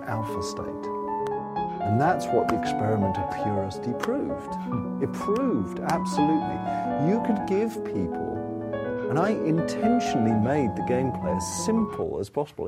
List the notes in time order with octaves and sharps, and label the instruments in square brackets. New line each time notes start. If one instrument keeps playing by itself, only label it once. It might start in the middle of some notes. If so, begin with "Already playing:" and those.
Already playing: [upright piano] C#4
[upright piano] D4 [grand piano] B5
[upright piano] G#3
[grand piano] C#6
[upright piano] G#3
[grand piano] D6
[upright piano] D4
[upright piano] G#3 [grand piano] B5
[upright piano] D4
[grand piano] A5
[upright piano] C#3
[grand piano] G#5
[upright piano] G#3
[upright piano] F3 [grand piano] G#5
[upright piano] F#4
[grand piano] F5
[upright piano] F#4
[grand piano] D5
[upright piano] B3
[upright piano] B3 [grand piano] F5
[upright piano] B3
[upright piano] D3 [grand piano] F#5
[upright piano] D3
[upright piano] C#5 [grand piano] A5
[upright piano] C#4 [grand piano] G#5
[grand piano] F#5
[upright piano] C#4 [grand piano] G#5
[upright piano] C#5
G#3
C#4
C#4
C#4
[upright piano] F#3 [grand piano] A5
[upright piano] B3
[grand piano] D6
[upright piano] F#3
F#3
[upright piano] F#3 [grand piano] C#6
[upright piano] F#3
F4
F#3
[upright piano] F#3 [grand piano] B5
[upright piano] D4
[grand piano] G#5
[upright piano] A2
[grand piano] F#5
[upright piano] F#3
[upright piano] D4 [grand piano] F5
[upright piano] B3
[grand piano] D5
[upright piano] F#3
[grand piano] A5
[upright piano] D4
[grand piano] F#5
[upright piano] A2 [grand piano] G#5
[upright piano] A2
G#3
B3
[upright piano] A2 [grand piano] F#5
[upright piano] A2
[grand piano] D5
[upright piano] A2
[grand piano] D5
[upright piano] G#3
[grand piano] C#5
[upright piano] B2 [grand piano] B4
[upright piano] G#3
[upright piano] D4 [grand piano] C#5
[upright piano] G#3
[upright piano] B2 [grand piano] D5
[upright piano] G#3
[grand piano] F5
[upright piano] G#3
[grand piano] F#5
[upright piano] D4
[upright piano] F#2 [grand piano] G#5
[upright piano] F#2
[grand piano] G#5
[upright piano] F3
[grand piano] G#5
[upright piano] F#2
[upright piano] F#2 [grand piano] G#5
[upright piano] F#2 [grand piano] B5
[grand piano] A5
[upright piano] F#2
[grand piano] B5
[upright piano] F3
[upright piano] C#3 [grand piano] C#6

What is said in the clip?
alpha state. And that's what the experiment of purity proved. Hmm. It proved absolutely. You could give people, and I intentionally made the gameplay as simple as possible.